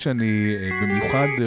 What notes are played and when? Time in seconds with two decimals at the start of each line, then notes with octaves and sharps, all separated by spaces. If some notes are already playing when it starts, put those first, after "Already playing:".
0.19 G#6
0.44 A#6
0.66 B6
0.70 F#4 C7
0.90 G4
0.97 A4 D7
1.09 G#4
1.15 C7
1.23 C#7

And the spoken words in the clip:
שאני uh, במיוחד uh,